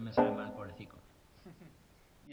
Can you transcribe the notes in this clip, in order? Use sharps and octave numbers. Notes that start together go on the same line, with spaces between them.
G#3 B3 C4 D4